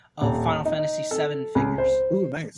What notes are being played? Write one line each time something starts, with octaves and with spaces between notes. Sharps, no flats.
D#1
D#4
A4
C#2
C5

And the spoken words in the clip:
of Final Fantasy VII figures. Ooh, nice.